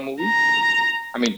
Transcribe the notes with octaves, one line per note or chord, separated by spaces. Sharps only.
A#5